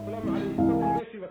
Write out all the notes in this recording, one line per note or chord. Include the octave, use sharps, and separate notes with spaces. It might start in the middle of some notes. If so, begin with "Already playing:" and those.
Already playing: G#2 E5
C2 C3 E3 G#3
C2 C3 E3 G#3 F5
G#5